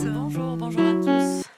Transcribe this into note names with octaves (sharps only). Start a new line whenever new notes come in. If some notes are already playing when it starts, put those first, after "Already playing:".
Already playing: D3
E3
F#3 E4
C#4